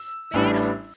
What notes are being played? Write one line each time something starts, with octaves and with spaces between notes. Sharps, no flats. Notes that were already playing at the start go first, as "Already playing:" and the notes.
Already playing: E6
A1 A2 G3 B3 D4